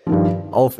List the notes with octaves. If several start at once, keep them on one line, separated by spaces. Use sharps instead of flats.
G2 D#3 F3